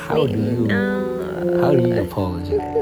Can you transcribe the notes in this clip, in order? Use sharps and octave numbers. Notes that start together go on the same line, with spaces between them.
B3
G3
F#3
F3